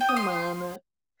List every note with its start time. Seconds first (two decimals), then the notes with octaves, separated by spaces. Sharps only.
0.01 G5
0.09 D#6
0.17 C6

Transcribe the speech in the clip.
semana,